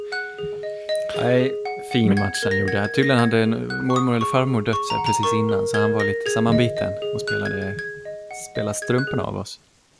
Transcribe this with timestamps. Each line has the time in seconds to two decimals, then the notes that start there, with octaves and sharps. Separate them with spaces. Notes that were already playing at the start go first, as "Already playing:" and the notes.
Already playing: G#4
0.12 F#5 F#6
0.39 G#4
0.63 D#5
0.89 D#5
1.14 G#4
1.40 G#4
1.65 F#5
1.91 F#5
2.17 F#5 G#6
2.35 G#6
2.42 A#4
2.51 A#6
2.68 F#5 G#6
2.85 G#6
2.94 A#4
3.03 A#6
3.19 F#5 G#6
3.45 G#4
3.70 F#5 F#6
3.90 C#6
3.96 F#5 D#6
4.21 G#4 C#6
4.47 G#4
4.73 G#4 C#6
4.90 A#5
4.98 F#5
5.06 A#5
5.23 A#4 C#6
5.49 A#4
5.74 A#4 G#6
6.00 A#4 A#6
6.26 G#4 G#6
6.52 D#5
6.77 D#5
7.02 G#4
7.28 G#4 F#6
7.46 G#6
7.54 G#4
7.62 G#6
7.79 G#4 G#6
8.05 D#5
8.31 F#5
8.55 D#5
8.82 G#4 G#6
8.98 F#6
9.07 G#4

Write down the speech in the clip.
Nej, fin match han gjorde. Tydligen hade en mormor eller farmor dött precis innan, så han var lite sammanbiten och spelade, spelade strumporna av oss.